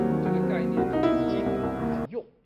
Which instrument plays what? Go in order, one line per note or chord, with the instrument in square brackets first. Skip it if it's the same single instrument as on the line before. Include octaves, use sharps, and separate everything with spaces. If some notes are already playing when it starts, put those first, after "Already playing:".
Already playing: [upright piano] D#2 C4 [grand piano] F#3 G3
[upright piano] D#3
F#3
C4
D#2
[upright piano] C2 [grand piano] F#4
[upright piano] C2 [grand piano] D#4
[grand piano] E4
[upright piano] B2
G3
C2
C2
D#2